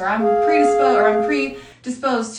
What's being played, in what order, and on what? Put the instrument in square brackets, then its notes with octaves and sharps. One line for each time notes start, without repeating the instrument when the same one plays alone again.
[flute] G#4 [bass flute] F5